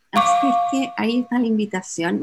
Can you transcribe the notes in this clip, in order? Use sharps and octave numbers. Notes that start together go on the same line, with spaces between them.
F5 C#6 D6